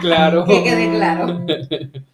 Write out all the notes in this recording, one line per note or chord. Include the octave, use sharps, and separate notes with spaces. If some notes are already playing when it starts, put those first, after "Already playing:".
F3
E4